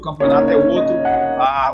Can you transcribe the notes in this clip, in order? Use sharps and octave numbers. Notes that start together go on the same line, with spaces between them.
C#3 A#3 D#4 C#5
C#5
D#5
F#5